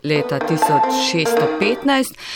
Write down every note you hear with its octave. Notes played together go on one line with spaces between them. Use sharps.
B3
D#3
A5
C4
A#3
D#3
G4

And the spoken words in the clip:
leta 1615,